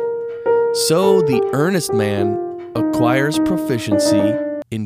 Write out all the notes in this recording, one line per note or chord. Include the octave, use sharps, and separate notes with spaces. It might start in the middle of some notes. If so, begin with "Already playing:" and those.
Already playing: A#4
A#4
A4
G4
G4
F4
D#4
D#4
D#4
D4
D#4
D4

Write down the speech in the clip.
so the earnest man acquires proficiency in